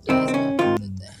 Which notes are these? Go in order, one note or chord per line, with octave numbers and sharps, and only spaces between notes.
C2 C3 D#3 C4
C4
C#4
C3 D#3 F3 F4